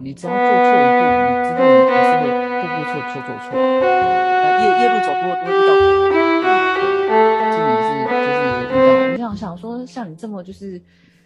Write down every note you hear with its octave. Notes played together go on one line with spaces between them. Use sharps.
B3
C4
B3
B3
C4
F#4
G4
E4
F#4
G4
A3
A3
B3
C4